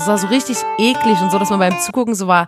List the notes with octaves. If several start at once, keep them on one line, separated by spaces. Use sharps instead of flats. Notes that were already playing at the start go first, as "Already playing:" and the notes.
Already playing: D4
G3
A4
D4
F4
F4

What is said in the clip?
Es war so richtig eklig und so, dass man beim Zugucken so war,